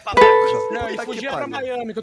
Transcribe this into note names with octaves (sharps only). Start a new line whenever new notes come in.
A4 B4